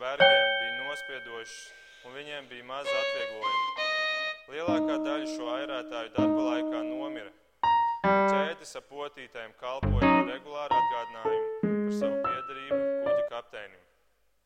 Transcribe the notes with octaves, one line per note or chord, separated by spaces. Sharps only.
C#5 G5 G6 C#7 G7
C#5
C6
D#5
D#4
D#4
A#5
G3
G1
F#3 C#4 D#4
A#5
A4
G#3
C#4
E6
C#4
D5